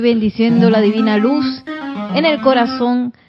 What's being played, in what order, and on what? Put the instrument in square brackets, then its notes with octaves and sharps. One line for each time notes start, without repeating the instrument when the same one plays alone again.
[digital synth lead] E3
F#3
G#3
A3
C4
D#4
C#4
G#3
F#3
A3
A3
C4
C4